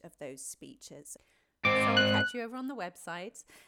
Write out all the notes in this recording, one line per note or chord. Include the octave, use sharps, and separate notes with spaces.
G#2 C4 D6
F#6